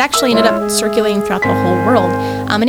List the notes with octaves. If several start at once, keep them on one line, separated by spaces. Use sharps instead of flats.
A#4 E5 E6
G#3 E4 F4 C#5 E5
G#4
G#1 A#4 C5 G#5 C6 B6